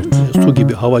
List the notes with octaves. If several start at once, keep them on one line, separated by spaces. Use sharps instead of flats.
C#3
F#3 C#4
C#3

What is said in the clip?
evet. E, su gibi, hava